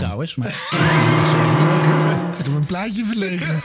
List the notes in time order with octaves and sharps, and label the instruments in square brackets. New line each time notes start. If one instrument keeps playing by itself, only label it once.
[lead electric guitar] D#3 F3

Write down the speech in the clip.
trouwens. Maar... Ja, je doet het zelf nu ook, hè? Zit op een plaatje verlegen.